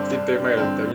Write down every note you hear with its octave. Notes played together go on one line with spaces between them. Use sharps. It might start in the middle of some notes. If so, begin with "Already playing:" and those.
Already playing: G2 D3 C4 D4
D4
D4
G2 D3 C4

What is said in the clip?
tippeljük meg előtte, hogy